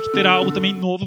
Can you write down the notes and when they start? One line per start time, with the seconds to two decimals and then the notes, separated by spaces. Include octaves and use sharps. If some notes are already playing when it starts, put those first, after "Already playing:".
Already playing: A4
0.14 D3
0.42 D3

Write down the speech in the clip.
que terá algo também novo,